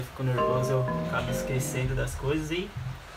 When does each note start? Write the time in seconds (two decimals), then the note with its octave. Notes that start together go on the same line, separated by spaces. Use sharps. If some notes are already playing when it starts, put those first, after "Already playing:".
0.37 G#1 C#2 G#2 G4 A#4 D#5 C6
0.88 E2 E3 A#3
1.05 F#3
1.28 F#3 A#3 C5
1.56 E2 D3 E3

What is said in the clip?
eu fico nervoso eu acabo esquecendo das coisas e